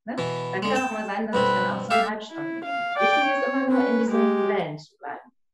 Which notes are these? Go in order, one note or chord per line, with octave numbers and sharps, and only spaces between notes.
B2 E3
D3 G#3
G5 A5
G2 B2 C4 B4
G4 A4 E5 F5
E4
F5
D5 G5
C#5
C#4 B4
G#3 G4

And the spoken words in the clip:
Ne? Dann kann auch mal sein, dass ich dann auch siebeneinhalb Stunden nehme. Wichtig ist immer nur in diesen Wellen zu bleiben.